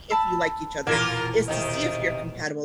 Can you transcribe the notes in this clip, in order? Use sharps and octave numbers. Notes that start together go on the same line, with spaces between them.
A5 B5 E6
E1 A#2 A#3 F4 A#4
C3 D#3 D#4